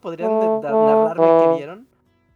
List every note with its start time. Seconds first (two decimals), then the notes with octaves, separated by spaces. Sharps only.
0.22 A3
0.70 A3
1.19 E3